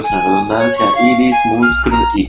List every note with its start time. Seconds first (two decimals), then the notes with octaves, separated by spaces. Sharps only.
0.04 G#5
0.58 C#5
0.77 C#6
0.95 F5
1.32 G#5
1.62 F6
1.91 A#5